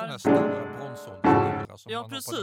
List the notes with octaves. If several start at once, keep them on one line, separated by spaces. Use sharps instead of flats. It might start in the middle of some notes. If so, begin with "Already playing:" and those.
C3 F#3 G#3 A3 D4
F2 G#2 C#3 F#4 A4 C#6